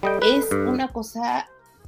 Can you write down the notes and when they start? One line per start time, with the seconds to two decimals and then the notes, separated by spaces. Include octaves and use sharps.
0.03 G3 A4 D#5 G5
0.22 B4
0.51 G2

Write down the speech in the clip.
es una cosa